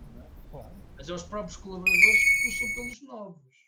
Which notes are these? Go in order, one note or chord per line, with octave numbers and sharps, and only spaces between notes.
D#7
D7
C#7